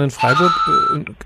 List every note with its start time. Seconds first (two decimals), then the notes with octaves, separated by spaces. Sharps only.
0.19 A5
0.27 F6
0.35 D#6
0.43 E6